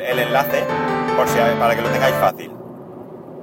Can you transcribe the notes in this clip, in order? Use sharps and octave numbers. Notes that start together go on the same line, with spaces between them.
E2 D3 C4 D5
D5
C5
E2 D3 C4 A4
G4
A4
G1 G2 D3 A3
G1 G2 D3 A3 C5
D5
E5